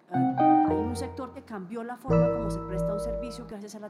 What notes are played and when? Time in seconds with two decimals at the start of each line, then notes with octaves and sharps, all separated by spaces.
0.14 C3 C4 F#5
0.38 D#4 D#5 F#5 G5
0.68 F2 A#4
2.08 G#1 E3 A#4 D5 B5 E6